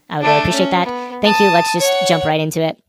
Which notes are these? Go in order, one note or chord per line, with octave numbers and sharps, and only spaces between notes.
A3 D4
C#4
B3
A5 D#6
C#5 F#5